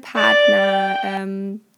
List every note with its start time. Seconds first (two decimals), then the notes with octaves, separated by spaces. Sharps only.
0.15 D5
0.60 G5